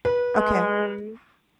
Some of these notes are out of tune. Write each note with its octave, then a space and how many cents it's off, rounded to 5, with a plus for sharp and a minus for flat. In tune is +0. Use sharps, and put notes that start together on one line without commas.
B4 -20